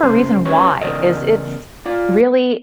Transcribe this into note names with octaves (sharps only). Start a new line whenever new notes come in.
C2 C#3 C5
C#4 F#4 G4 B4 C#5
E2 C#3 A#4 D5 D#5
F4 D5